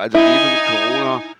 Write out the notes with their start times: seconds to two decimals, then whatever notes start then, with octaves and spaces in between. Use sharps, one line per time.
0.14 D#4 E4 G#5